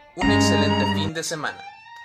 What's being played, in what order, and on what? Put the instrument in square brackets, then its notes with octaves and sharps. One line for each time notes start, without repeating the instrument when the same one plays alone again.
[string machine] G2 [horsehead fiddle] G#3 [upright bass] C#4 D#4 [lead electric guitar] A#5